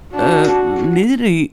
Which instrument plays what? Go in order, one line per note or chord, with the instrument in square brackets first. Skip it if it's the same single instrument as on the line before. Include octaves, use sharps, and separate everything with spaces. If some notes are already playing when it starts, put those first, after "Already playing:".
[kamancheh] D4 [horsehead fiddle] F#4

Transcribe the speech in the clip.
uh, niður í